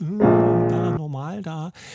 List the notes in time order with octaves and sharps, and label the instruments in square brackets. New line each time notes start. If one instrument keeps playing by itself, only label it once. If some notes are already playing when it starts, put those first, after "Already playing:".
[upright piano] A#1 A#2 F3 G#3